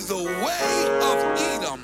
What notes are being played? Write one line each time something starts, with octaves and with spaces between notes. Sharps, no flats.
A3 B3 F#4
C#3 A#3 C#4 G#4 A#4
D#4 G4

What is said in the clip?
the way of Edom